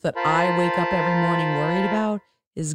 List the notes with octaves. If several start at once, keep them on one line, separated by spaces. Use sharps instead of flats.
F4 A#4 C5 A5 B5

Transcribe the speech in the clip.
that I wake up every morning worried about is